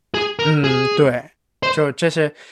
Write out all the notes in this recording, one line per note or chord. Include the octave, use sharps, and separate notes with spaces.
G#4
A#4
G#4
C5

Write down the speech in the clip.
嗯，对，就这是